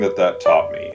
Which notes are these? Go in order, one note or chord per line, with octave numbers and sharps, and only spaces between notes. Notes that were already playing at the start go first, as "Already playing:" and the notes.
Already playing: B4
D5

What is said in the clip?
that that taught me.